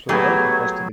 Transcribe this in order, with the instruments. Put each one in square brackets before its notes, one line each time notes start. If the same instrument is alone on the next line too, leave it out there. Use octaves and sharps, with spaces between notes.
[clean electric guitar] F#3 [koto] A3 G#4 [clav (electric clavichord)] B3 G4 [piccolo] G#6